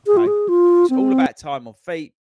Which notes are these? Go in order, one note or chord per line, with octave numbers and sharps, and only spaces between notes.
G#4
F4
G#4
F4
C4